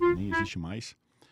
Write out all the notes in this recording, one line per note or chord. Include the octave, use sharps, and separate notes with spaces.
F4
E4